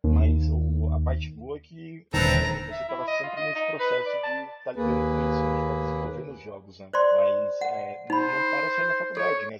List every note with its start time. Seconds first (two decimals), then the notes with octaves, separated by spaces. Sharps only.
0.04 D#2
2.14 D#1 A1 D3 D#3 C4 A4 B4 A#5
2.71 E5
2.89 E4
3.07 D#5
3.23 F4
3.36 D#5
3.55 D#4
3.80 B4
4.06 D5
4.23 A5
4.76 D#2 A#3 G#4 B4
6.93 C5 D5 C6
7.61 F#5
8.10 D#4 C5 B5
9.17 A4 C#5